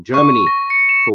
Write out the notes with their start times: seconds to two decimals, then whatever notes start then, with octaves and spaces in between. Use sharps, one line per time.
0.14 C#6
0.47 A#6
0.70 C#7
0.89 E7